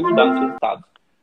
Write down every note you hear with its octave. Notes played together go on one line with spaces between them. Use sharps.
F4
A3
A#4
C4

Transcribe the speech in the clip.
ajudar nos resultados.